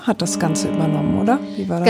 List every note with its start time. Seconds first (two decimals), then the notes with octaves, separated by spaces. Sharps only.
0.20 G3 G#3 D4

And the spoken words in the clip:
Hat das Ganze übernommen, oder? Wie war das?